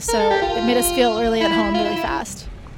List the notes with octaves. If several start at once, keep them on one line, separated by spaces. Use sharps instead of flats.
A#4
A4
G4
F4
E4
E4
E4
F4
E4
E4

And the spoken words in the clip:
So it made us feel really at home really fast.